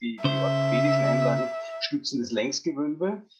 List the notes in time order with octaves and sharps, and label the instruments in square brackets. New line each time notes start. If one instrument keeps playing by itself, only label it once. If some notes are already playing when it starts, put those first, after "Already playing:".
[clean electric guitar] C#3 C5 [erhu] E5